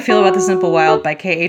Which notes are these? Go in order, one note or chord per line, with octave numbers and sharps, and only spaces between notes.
F#4
A4